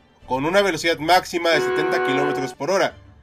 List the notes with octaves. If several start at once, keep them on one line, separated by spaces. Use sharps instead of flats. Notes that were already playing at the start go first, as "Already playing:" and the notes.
E2 F#4